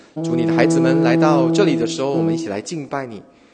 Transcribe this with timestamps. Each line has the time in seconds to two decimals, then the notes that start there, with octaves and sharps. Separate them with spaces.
0.16 D#3
0.21 E3
2.14 E3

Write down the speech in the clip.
主，你的孩子们来到这里的时候，我们一起来敬拜你。